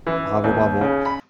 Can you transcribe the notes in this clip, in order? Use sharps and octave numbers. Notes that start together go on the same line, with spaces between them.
E3
D#2
C#3
B5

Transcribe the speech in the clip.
Bravo, bravo.